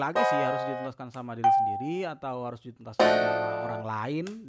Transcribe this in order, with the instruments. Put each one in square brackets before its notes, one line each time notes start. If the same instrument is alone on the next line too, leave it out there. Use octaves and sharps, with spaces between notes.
[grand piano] C5 D#5 F#5 G#5 B5
[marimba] G5
[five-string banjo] F3 A3 D4 D#4 F#4